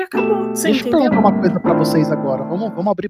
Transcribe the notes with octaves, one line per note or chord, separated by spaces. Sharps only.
B2 A3 G4 E7
G1 C2 A2 A#3 B6
A2 D#3 C4 D4 E4 F4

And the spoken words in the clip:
e acabou. Você Deixa eu entendeu? perguntar uma coisa pra vocês agora. Vamos, vamos abrir